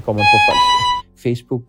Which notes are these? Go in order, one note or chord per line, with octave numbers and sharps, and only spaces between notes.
G#5
B5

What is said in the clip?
Går man på folks øh, Facebook?